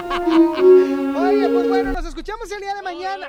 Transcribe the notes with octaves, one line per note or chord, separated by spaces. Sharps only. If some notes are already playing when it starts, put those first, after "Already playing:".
Already playing: F4
D#4 E4
C#4 F#4
G#4
A#4
A#4